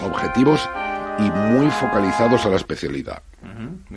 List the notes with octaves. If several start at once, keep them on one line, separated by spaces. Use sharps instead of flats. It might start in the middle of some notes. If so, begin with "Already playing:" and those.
Already playing: C4 F4
G5
G5
G#3 D4 G4 G5
D#5
D#5
G#3 B3 F4 G#4
G#4